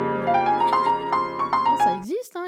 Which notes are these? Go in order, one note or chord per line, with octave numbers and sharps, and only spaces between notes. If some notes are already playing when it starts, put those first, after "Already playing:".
Already playing: F2 C#3 G3 A#3
F5
G5
G#5
A#5
C6
A#5
C6
C#6
C6
A#5
G#5